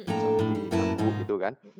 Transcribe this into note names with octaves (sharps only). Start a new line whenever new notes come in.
A2 A#3 D4 A4 G5 A#5
A2 D4
G3
F#2 A2 A#3 E4 B4 A5
G#2 B2 D#4 F4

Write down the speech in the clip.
"Cantik." Angguk gitu kan.